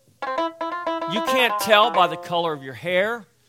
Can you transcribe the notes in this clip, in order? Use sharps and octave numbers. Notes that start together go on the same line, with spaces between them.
C#4
C4
E4
E4
F4
E4
E4
E4
C4
A#3
G#3
G3
F3
E3
F3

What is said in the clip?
You can't tell by the color of your hair.